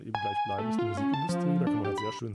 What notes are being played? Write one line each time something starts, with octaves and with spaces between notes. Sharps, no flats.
G#5
A3
F4
C#4
A5
F3
D4
G4
B5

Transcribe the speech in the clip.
eben gleich bleiben, ist die Musikindustrie. Da kann man halt sehr schön